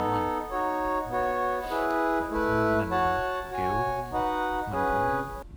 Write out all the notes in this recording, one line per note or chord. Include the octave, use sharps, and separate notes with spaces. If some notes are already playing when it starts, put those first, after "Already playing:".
Already playing: B3 D#4 A4
D#4 F#4 C#5
B3 F#4 C#5
E4 G#4 B4
A3 E4 B4
F#4 C#5 F#5 A5
F#4 C#5 G#5
D#4 F#4 B4 F#5
C#4 G#4 B4